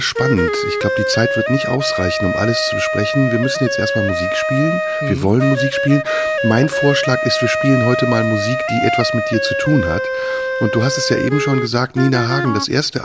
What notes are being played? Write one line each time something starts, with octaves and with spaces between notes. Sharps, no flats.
A#4
A#4
G#4
C5
C#5
D#5
D#5
C#5
D#5
C#5
D#5
D#5
C#5
C#5
D#5
D#5
C#5
C#5
D#5
F5
D#5
C#5
C5
G#4
F4
F4
F4
C#4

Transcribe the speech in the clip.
spannend. Ich glaube, die Zeit wird nicht ausreichen, um alles zu besprechen. Wir müssen jetzt erstmal Musik spielen. Wir Mhm. wollen Musik spielen. Mein Vorschlag ist, wir spielen heute mal Musik, die etwas mit dir zu tun hat. Und du hast es ja eben schon gesagt, Nina Hagen, das erste